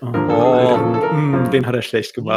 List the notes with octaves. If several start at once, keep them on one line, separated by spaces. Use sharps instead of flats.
D#2 D3 F3 A#4
A4
G#4
A4
E2 C#3 F3 A4
A4
A#4
F#2 C#3 F3